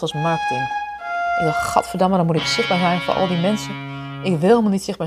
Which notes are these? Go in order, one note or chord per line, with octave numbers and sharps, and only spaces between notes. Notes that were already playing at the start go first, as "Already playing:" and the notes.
G#5
F5
C#3 C#4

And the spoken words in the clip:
was marketing. Ik dacht, gadverdamme, dan moet ik zichtbaar zijn voor al die mensen. Ik wil helemaal niet zichtbaar